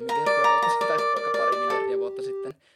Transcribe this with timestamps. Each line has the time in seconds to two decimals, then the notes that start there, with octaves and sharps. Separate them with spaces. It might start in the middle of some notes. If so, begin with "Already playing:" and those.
Already playing: A#4
0.09 A#5
0.26 D5
0.44 A#5
0.62 A#5
0.81 D5
0.98 D5
1.16 D5
1.34 D5
1.52 G4 D5
1.70 A4